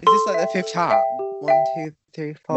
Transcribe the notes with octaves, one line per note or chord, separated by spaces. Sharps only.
A4 C6
E5 G5
A4
E5 G5
G4
E5 G5